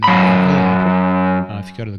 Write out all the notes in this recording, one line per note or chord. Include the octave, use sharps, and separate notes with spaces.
F#2 B5